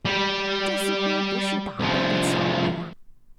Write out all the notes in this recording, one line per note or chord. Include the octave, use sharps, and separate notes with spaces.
G3 G4
C2 F3